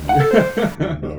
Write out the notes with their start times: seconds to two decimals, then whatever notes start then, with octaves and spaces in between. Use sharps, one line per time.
0.09 F#5
0.20 A4
0.31 C5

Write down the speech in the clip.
name.